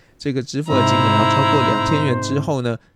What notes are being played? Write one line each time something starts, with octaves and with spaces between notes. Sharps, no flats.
G#2 C3 E4 C5 A#5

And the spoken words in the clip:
这个支付的金额要超过两千元之后呢，